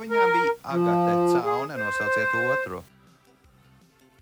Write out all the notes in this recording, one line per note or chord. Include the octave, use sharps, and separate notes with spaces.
A#4
F3
G#4
C5